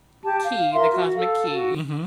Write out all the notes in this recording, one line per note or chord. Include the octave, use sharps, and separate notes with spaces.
G4 A5
F5
F4 A#4 E5 C6
F#4
A4 F5
F#4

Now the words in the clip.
key, the cosmic key Mm-hmm.